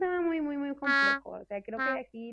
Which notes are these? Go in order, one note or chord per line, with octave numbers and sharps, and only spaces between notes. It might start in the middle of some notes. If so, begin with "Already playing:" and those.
C#4
C4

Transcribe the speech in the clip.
tema muy, muy, muy complejo. O sea, creo que aquí